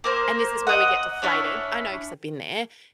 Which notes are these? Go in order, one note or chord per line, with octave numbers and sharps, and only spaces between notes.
A#3 A#4 C5
D#5 F#5
C#4 D4 E4 C#5